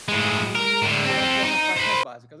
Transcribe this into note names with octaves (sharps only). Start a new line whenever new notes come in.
A2 G#3
A#4
A2 D3
C4 A4
D#4
C5 B5